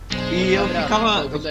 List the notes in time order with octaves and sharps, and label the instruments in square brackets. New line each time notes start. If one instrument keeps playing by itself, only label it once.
[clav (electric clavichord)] B1 [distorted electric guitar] G#3 [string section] B3 D4 C5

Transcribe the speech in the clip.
E eu abraço, ficava. Eu fiquei